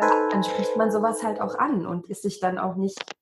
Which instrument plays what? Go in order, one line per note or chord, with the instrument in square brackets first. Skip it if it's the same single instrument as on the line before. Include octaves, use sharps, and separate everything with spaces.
[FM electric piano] D#4 A4 B4 C5 G#5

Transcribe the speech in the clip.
Halt, dann spricht man sowas halt auch an und ist sich dann auch nicht,